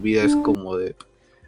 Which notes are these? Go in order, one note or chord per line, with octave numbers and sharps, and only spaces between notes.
D4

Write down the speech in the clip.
vida, es como de